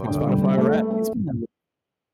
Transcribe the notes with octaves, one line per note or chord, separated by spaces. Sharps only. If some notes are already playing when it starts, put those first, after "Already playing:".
Already playing: G5
D3
G3
G3
A3
A3
A3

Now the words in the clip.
that's my Spotify rap. He's been a little-